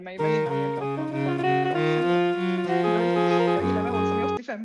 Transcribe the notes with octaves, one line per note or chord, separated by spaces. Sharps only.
D#3 A#4
C#3 A#4
C#3 G#4
D#4
C#3 D#4
F4
F4
C#3 F#4
F#4
D#3 F4
F3
F#3
F4
F3 F#4
G#4
A#4
G#4
G#4
A#4
G#4
F#2 G#4
F#2 G#4